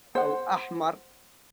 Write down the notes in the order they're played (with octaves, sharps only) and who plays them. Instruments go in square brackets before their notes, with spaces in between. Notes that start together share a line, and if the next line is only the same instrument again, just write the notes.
[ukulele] C5 F#5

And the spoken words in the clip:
أو أحمر